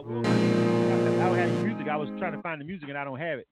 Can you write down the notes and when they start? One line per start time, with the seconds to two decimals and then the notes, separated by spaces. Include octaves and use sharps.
0.02 A#2
0.24 B2 F3 G#3 C4 D#4